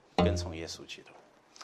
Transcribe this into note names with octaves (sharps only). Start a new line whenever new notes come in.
F2